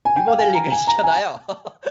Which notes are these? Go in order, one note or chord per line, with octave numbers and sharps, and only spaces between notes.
G#5
G5
F5
G#5
A#5
G#5
A#5
G#5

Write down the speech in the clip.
리모델링을 시켜놔요.